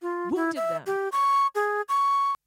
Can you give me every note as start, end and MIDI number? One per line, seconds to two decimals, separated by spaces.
0.02 0.29 65
0.35 0.51 64
0.56 0.77 76
0.87 1.09 67
1.12 1.47 85
1.55 1.82 68
1.89 2.33 85